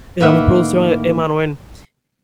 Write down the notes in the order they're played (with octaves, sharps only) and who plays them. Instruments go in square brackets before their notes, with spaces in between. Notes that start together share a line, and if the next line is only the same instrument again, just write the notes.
[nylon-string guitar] A2 D#3 A#3 B4 E5 F#5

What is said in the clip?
y la mejor producción es Emanuel.